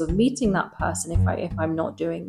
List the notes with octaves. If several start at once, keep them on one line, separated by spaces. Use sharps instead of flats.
D3
E3
F#2
F#2
G2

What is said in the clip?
of meeting that person if I if I'm not doing